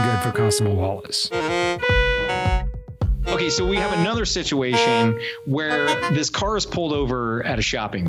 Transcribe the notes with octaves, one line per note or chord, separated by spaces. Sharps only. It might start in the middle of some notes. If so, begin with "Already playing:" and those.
Already playing: B3
G#4
F3 A#4
D#3
F3
B4
F#3
F3 A#4
G#3
A#3 A#4
B3 B4
D#4
F4